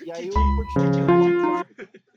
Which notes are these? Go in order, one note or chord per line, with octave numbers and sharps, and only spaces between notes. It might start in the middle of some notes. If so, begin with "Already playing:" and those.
C#2 B5
C#3 F3
F3 F4
D#4